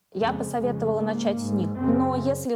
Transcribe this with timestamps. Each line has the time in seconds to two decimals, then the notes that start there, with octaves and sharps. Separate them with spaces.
0.16 F2 C#3 G#3
0.56 F2 C#3 G#3
0.95 G#2 A#3
1.37 G#2
1.76 F#2 C#3 C4